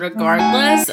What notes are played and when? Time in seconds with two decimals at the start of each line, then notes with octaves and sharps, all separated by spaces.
0.15 A3
0.39 F#4 G#5
0.68 D#4